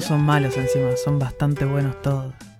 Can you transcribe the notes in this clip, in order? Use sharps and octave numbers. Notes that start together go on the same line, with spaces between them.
G#5
G4
B4
G3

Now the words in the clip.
son malos encima, son bastante buenos todos.